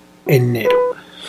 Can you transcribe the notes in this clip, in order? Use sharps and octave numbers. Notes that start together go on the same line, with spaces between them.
F#4
B4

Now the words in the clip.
enero.